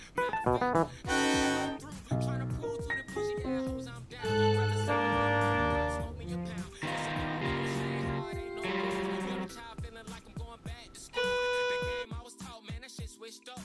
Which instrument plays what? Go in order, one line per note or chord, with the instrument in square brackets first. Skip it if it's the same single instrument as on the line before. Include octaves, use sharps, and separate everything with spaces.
[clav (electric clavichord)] B4
A5
B2
B3
E3
[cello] C#4 [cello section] D#4 [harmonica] F#4 B4 [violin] A4 G5
[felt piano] B1
A#4
A#6
G#4
C4
[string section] G#2 A4 F#6
[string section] G#2 [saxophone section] A#3 D4
[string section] D#2
F3
[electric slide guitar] D#3 B3 F4 [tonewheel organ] D#4 G5 A#5
[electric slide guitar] C#3 A#3 [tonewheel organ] F4 G4 C6
[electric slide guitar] F#3 G3
[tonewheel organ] C4
[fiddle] B4